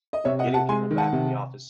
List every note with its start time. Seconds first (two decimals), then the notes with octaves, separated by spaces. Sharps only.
0.13 D#5
0.25 C3 C#5 E5
0.39 D#5 F#5
0.47 C3
0.54 F#5 A5
0.69 G#3 G#5 C6
0.91 D#3
0.98 F#5 A5
1.13 C3